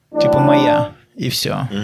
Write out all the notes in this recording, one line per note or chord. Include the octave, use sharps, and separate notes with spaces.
A1 A2 F#3 D4